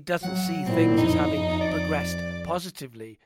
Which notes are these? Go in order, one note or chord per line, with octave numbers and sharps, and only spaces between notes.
F#3 F#5
A#2 C4 E4
F2 D#4
F2
D5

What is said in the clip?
doesn't see things as having progressed positively